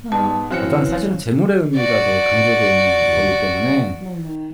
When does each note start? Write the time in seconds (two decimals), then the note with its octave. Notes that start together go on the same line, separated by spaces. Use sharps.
0.12 G#2 B3 A5
0.51 F#2 E3 F#3 C4 F5 F#6 C#7
1.75 F#4 D5